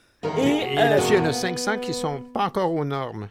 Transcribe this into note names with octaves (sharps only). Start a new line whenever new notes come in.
E2 D#3 A#3 A#4
G#4
F#4
G#4
E2 B2 A#3 F#4
B3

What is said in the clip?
Et, Et, euh, là-dessus, il y en a 500 qui sont pas encore aux normes.